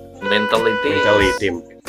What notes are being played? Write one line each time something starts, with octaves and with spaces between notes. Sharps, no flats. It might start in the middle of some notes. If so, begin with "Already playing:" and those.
B4
B4
B4